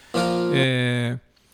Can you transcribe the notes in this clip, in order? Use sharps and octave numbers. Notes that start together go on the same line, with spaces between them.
A#2 F3 A#3 F4 A#4